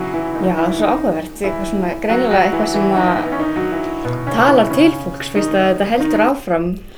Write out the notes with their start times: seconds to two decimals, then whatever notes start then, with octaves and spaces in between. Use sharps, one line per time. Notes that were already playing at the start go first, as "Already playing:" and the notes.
Already playing: C#3 E3 F#3 E4 F#4
0.14 E3 E4
0.35 D#3 D#4
0.57 E3 E4
0.79 D#3 D#4
1.44 E3 E4
2.10 F#3 F#4
2.31 F#3 F#4
2.53 E3 E4
2.74 E3 E4
2.96 D#4
3.07 E3 E4
3.25 B3
3.32 C#4
3.39 D#3 D#4
3.56 F#3 F#4
3.72 E3 E4
4.05 B2 B3
4.27 C#3 C#4
4.48 E3 E4
4.70 C#3 C#4
5.35 D#3 D#4
6.00 D#3 D#4